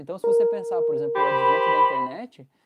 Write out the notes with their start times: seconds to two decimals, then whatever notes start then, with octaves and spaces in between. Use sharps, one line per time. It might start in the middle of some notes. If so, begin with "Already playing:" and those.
0.24 A#4
1.16 G4 C5 B5